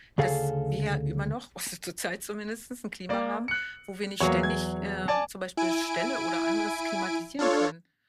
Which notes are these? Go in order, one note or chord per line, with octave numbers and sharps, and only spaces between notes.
D2 C#3 G#4 A4 F5
A#3 D5
F#6 C#7
E2 F#3 A#3 F#4 G#4 C#5
G#6
D5 G#5 A5
E4 G#5 D7
D4 F4 A4 C#5